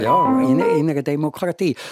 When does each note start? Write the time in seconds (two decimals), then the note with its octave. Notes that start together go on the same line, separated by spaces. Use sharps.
0.06 B5
0.25 C4
0.60 A#4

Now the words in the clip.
Ja, in, in, einer Demokratie.